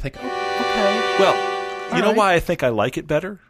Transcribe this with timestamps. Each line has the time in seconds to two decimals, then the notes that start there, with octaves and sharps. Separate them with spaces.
0.20 F#4 G4 B4 D5 G5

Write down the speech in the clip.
think, oh, okay. Well, you All know right. why I think I like it better?